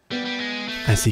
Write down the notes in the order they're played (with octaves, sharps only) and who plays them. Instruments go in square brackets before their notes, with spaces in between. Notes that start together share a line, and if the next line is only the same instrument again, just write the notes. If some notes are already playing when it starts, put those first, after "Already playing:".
[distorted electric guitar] G3 [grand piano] B3
[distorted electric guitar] G3
G#3
A3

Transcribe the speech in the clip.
Así